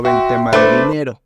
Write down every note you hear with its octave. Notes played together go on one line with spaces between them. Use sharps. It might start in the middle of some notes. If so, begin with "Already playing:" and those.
F#4 E5 G5 C6
A3 D4 B4 C5 B5 D6